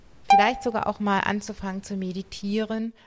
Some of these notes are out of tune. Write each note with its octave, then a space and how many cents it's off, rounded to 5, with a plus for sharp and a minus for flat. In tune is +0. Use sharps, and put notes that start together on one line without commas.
G5 +25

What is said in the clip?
vielleicht sogar auch mal anzufangen zu meditieren.